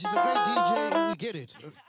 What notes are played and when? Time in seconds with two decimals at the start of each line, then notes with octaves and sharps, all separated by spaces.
0.05 G#4
0.15 C3 E3 B3 F4
0.35 G#4
0.56 F4
0.76 D4
0.92 D4
0.95 E4